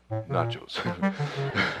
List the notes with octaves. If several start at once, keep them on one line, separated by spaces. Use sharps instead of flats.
A2
C#3
A#2
F3
G3
D3
C#3